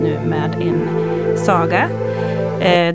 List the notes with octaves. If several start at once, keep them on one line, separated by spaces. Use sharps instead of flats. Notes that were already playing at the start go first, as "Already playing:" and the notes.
Already playing: A2 E3 F4 A4
F4 A4
G4 B4
F4 A4
A2 E3 G4 B4
A4 C5
B4 D5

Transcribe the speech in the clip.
nu med en saga. Eh,